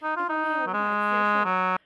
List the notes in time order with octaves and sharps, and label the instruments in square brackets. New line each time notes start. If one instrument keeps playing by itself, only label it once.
[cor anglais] D#4
F4
D#4
F#3
G#3
F#3